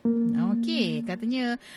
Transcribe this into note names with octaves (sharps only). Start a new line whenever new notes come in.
A#3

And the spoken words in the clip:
Okey, katanya